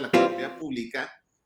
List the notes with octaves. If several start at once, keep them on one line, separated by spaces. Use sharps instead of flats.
E3 G3 C4 F4